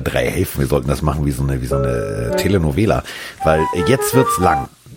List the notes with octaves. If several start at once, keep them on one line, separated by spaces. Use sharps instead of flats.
G#4 C#5 E6
F#3 D4
G5
B5
A4
G#4
A#4
D6
G5